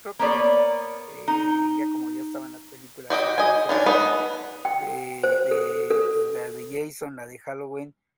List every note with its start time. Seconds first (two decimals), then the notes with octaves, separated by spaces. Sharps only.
0.19 A#3 B3 C#5 D5
1.28 D#4
3.10 F#4 G4 D#5 G5
3.38 D#5 G#5
3.69 D#3 C#4 D4
3.86 B3 D#4 B4
4.65 G5
5.24 C5
5.51 A4
5.91 A4